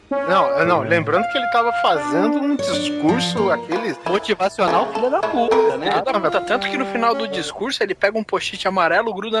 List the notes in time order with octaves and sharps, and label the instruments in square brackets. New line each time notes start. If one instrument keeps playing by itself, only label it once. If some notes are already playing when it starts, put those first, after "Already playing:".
[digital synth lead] C#4
A2
F5
D4
[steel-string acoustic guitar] C#5
D4
F3
A#3
[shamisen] F4 B4
E4
C#3 F#3 A3
A4
G#3 A3 E4
C4 A#4 B4
[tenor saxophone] E4
F4
G3
C#4
D3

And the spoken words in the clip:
Não, não, lembrando que ele tava fazendo um discurso, aqueles. Motivacional, filha da puta, né? Filho da puta, tanto que no final do discurso ele pega um post-it amarelo, gruda